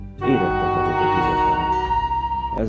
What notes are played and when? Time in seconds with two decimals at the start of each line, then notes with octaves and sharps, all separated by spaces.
0.22 D#3 F#4
0.95 A#5